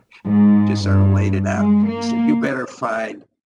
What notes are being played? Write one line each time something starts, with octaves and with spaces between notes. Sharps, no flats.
G#2
G2
G#3
A#3